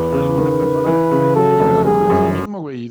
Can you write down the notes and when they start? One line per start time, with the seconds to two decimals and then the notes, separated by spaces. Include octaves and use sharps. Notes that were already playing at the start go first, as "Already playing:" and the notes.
Already playing: E2 B4
0.12 C#3
0.37 D#3
0.62 D#3
0.86 E3
1.11 C#3
1.35 F#3 A4
1.60 F1
1.85 G3 G#4
2.10 F#2